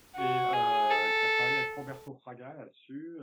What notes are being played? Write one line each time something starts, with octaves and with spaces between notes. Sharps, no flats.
F#4
G#4
A4